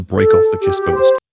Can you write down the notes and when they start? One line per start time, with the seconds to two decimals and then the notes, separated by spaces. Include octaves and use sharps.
0.15 A4
0.59 G4
0.80 G4
0.95 C5